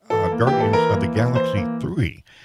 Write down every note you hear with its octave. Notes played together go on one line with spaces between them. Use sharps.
E3 A4
A#3
G4
E3
A4
E3 A#4
A#3
E3
E3 C5
A#3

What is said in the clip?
Guardians of the Galaxy 3.